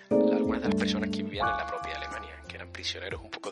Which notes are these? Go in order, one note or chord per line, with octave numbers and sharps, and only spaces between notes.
A3 A#3 C4 D#4 G#4 D5
G2 A3 A4
F5 G#5 C#6 D6 F#6